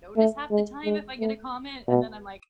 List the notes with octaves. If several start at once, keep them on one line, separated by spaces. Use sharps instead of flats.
A3
G#3
G#3
A3
B2